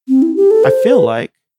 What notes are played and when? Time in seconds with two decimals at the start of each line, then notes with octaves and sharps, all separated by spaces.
0.08 C4
0.22 E4
0.36 G4
0.51 A4
0.64 C5
0.85 B4